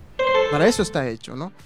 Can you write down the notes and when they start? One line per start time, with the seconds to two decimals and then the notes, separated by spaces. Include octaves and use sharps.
0.19 C5
0.27 C6
0.35 A4